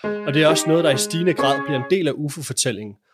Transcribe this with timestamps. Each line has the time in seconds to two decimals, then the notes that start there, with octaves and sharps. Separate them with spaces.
0.04 G#3
0.48 D#4 G4
0.93 G#3
1.38 C#4 G#4 C#5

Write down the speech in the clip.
og det er også noget, der i stigende grad bliver en del af UFO-fortællingen.